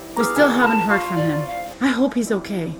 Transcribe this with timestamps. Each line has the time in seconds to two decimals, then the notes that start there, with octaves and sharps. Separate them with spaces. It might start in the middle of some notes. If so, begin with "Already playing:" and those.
0.17 B3 G#4 A#5 D6 F6
0.36 D#3 F#4 G#5
0.64 A#4 A5
0.89 F4 F5 C6 C#6
1.16 D5
1.47 F5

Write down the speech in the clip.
We still haven't heard from him. I hope he's okay.